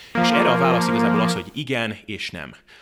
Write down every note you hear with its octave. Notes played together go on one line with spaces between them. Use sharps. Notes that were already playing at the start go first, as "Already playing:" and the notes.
F3 A#3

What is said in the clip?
És erre a válasz igazából az, hogy igen és nem.